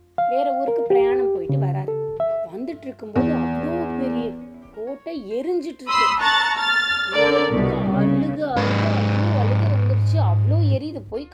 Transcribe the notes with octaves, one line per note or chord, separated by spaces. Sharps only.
F5
A#4
G4
C#3
A4
E5
E2
B5 C6 D#6 E6 C7
A5 A#5 C#6 F#6 A6
F6 A6
D3 A#4 D5
C2 B2
C#3
G#2 B4